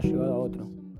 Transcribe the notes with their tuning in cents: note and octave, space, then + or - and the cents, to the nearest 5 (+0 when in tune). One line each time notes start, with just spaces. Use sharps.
D#3 +40 F#3 +0